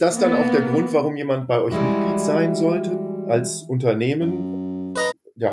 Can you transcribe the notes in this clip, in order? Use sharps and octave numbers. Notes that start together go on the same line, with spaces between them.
A#3 B3
E3 G3 G#3 E4 F#4
F#2
B4 D#5 A#5